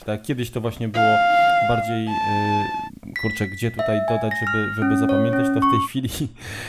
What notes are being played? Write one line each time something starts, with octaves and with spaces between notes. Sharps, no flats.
F5
A5
B6
E5
G#5
A#6
F6
C#4
C#5
C#4
C#6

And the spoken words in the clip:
Tak? Kiedyś to właśnie było bardziej, y, kurczę, gdzie tutaj dodać, żeby, żeby zapamiętać, to w tej chwili